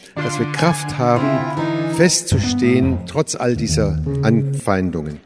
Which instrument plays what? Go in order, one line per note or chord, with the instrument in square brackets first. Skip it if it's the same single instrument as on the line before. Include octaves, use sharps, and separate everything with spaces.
[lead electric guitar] D3 [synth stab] D4 F4 C6
[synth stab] G#5
[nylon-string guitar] C3 [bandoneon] E4 F4
[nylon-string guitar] E3 [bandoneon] D#4
[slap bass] G2
B3
A2
F2
[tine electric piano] D2
D#2
C#3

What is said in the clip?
dass wir Kraft haben, festzustehen, trotz all dieser Anfeindungen.